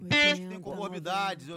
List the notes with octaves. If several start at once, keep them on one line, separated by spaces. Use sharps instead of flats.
D4